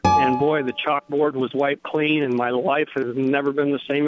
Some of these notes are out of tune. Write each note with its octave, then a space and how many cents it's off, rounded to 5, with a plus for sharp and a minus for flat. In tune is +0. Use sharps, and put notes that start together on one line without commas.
D5 +0 G#5 +30